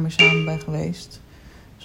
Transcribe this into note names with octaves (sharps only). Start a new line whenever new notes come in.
G#4 D7 F7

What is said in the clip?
mee samen ben geweest. Dus